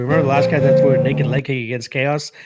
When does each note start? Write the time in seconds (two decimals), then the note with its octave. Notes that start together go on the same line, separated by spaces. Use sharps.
0.09 A#2 F3 C4 C5
0.35 C5
0.60 D3 F3 A#3 C5
1.11 D3 A3 C4